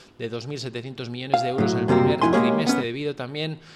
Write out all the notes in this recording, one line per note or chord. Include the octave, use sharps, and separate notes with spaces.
F5
A2 F#3
F#2 C3 G3 A#3 C4
F2 G#3 E4 G#5 C6
G#3 A#3 G4 G#4 C#5
B3 C#4